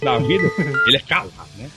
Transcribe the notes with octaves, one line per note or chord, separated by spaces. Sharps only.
A4
B6
F6